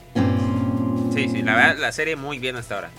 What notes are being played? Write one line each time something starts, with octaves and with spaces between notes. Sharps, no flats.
G2 A#2 C4 C#4 F4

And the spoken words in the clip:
Sí, sí, la verdad, la serie muy bien hasta ahora.